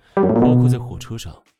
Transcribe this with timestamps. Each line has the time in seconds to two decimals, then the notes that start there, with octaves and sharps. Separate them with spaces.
0.17 G3
0.23 F#2
0.29 A2
0.36 A#2
0.42 B2